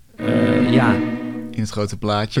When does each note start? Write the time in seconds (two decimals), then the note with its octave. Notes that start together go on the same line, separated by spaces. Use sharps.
0.19 B2 A#3 B3 D#4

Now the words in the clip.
eh, ja, In het grote plaatje.